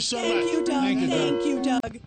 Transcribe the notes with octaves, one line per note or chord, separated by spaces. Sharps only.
F4 A#4 C#5
C4
F4 A#4 C#5
C4